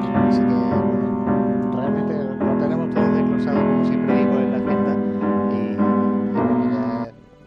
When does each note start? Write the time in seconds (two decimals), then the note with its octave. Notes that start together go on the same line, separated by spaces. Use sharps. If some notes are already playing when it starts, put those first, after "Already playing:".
Already playing: C#2 B2 G3
0.14 C#2 B2 G3
0.71 C#2 B2 G3
1.27 C#2 B2 G3
1.84 E2 B2 G#3
2.40 E2 B2 G#3
2.96 E2 B2 G#3
3.52 E2 B2 G#3
4.08 G#2 G3 B3
4.65 G#2 G3 B3
5.21 G#2 G3 B3
5.78 G#2 G3 B3
6.35 B1 B2 A#3